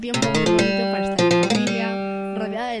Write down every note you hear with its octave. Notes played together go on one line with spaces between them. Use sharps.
C3
C#3
D#3
F3
G3
F3
F3
G3
A#3
G#3
G3